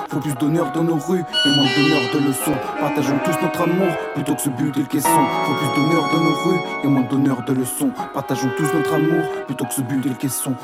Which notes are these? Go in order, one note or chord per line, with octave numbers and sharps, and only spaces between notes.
F#6
G4
G#2 A3 G4 G#4 C5 F5
D4 D#4
C3 F#4
D#4
D#4 A4 D5
E4 G4 A4 C5 E5
E3 F#3 A3 C#4 D4 E5 A#5 C#6
G4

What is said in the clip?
Faut plus d'honneur dans nos rues et moins d'honneur de leçons. Partageons tous notre amour plutôt que ce but et le caisson. Faut plus d'honneur dans nos rues et moins d'honneur de leçons. Partageons tous notre amour plutôt que ce but et le caisson.